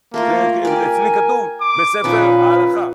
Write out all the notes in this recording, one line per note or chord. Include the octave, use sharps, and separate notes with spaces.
A3 A#3 F4 A#4
G4 A#4 D5 G#5
D6
A#2 F3 C#4 D#4 B4